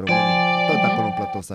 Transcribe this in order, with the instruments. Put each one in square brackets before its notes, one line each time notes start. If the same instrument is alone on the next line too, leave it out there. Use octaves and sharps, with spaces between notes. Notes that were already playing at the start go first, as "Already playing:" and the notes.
[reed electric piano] F3 C5 G#5 [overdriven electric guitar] D5 [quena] G5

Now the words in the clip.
României. Tot Mhm. acolo în platou s-a